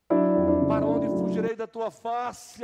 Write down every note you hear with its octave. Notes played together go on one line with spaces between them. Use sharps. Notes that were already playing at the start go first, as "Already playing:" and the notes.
F#3 D4 E4
F2
D4 E4
C#3
A3 D4 E4
F#3